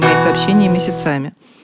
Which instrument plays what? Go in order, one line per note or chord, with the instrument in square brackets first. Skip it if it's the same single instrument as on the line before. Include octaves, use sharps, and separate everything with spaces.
[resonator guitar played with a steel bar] B2 E3 F#4 B4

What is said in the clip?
мои сообщения месяцами.